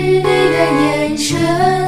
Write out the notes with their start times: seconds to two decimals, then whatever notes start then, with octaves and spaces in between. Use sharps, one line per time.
0.24 G#4 B4 G#5 C6 C#6